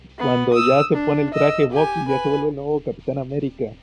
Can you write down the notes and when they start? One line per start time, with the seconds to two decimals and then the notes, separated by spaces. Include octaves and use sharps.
0.19 B3
0.54 D#6 E6
0.94 D4
1.34 D#5 E6
1.73 G4 G#5
2.08 B4 G#5